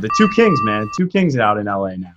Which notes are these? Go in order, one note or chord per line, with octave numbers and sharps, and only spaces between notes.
D6